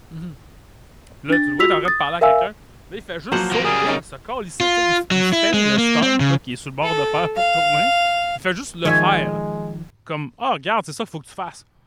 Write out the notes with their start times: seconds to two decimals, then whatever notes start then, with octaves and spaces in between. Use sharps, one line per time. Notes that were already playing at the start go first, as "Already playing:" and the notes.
1.30 D4 A6
1.59 F4 F#4 E6 B6 F7
1.85 D#6 A6
2.21 A#4 E5 F5 G#5 E6
3.32 F3 F#3 A#3 F4 C5 F#5
3.51 E2 F3 A#3
3.64 C#3 G3 G#4 A#4
3.86 C#4 D#4 A#4
4.61 F4
5.11 F#3
5.33 E4
5.54 G#3
5.78 A#3
6.02 C4
6.20 C#3
6.83 A4
7.36 F5
8.85 D#3 F3 G#3 C#5 E5 G#5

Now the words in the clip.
Mhm. Là, tu le vois, il est en train de parler à quelqu'un. Là, il fait juste sauter, se calisser. Tu sais, il, il fait le stunt là, qui est sur le bord de faire pour tourner. Il fait juste le faire. Comme, ah, regarde, c'est ça qu'il faut que tu fasses.